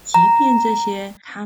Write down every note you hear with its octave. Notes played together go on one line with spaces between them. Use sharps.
A#5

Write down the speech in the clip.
即便这些他